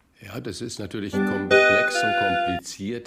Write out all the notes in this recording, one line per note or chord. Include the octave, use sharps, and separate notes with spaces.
G3 B3 D4
G4 B4 D#5
F4